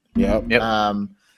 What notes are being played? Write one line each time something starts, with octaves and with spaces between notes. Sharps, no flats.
A#3
D4
F4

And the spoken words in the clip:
Yep. Yep. Um,